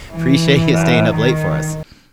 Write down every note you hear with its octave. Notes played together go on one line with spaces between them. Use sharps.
E3
D#3